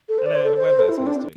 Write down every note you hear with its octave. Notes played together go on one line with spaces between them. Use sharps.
A4
C5
D5
C5
A4
C5
C5
A4
E4
C4
D4